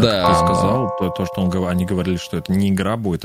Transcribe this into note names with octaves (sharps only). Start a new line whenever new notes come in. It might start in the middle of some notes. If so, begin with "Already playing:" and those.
C5 F5 A5 C6 C#6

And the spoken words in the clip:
Да, как ты сказал, то, то, что он, они говорили, что это не игра будет,